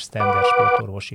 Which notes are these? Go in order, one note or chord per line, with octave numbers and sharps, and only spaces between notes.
B4 F#5 D6